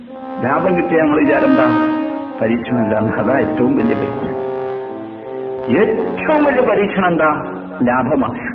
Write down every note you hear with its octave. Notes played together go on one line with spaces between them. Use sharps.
C4
D#4
C#4
C4
A3
D#3
C#3
C3
A2
C3
C3
F#2
G#2
G#2
F#2
F#2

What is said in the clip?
ലാഭം കിട്ടിയ നമ്മൾ വിചാരം എന്താ? പരീക്ഷണമല്ല. അതാ ഏറ്റവും വലിയ പരീക്ഷണം. ഏറ്റവും വലിയ പരീക്ഷണം എന്താ? ലാഭമാണ്.